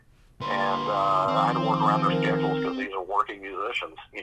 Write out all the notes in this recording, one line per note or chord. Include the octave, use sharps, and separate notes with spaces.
D3 A#3 B4 C6
D#3 F3 C4
A#4